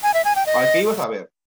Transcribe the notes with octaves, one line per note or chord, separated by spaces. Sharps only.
G#5
E5
G#5
G5
D#5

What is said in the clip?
al que ibas a ver,